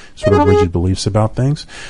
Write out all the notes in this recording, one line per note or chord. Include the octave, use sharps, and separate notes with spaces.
D#5
G#4
D4
G#4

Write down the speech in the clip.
sort of rigid beliefs about things.